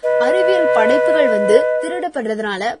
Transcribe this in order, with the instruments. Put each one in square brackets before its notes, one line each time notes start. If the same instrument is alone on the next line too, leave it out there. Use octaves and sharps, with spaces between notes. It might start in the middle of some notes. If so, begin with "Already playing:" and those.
[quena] B4 [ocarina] D#5